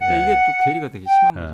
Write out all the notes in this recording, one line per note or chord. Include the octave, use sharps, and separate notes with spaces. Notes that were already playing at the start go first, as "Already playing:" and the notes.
Already playing: F#5
G5